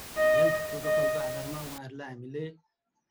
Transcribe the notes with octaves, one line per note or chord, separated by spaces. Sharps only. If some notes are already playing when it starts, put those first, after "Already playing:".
D#5
D#5